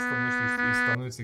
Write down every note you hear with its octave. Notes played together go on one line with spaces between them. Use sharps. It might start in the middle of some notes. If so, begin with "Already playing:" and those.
Already playing: B3
B3